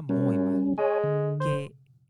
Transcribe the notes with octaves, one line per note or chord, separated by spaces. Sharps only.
F#2 G3 C#4
G#3 C#5 G#5
D3
C5